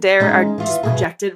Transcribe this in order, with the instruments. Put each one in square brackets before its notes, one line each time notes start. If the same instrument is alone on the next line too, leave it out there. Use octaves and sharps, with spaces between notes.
[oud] G#3 C#4 D#4
E3 F4
G2 B2 G#4